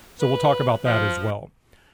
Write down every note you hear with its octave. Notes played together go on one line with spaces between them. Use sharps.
B4
F3